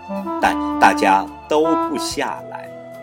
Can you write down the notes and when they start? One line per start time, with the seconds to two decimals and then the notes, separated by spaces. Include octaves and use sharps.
0.09 G3
0.25 E4
0.41 D4
1.64 E4
1.95 E4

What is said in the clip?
但大家都不下来，